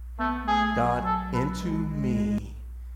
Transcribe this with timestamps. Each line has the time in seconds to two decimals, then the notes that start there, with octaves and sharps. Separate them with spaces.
0.19 A3 B3
0.47 A3 G#4
0.77 F#3
1.05 F#3 A4
1.33 B4
1.61 G#3
1.91 G#3